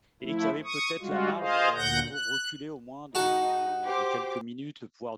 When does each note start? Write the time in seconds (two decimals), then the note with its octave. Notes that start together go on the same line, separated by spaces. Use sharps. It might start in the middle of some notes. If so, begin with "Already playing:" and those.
0.22 F3 A3 E4
0.64 C#6 D#6
1.00 G3 G#3 F4 F#4
1.39 F4 G#4 C5 D#5 F5
1.75 D2 A#2 F#5 G6 A#6
2.12 F#6
3.15 D#4 F#4 A5
3.85 G4 C5 D6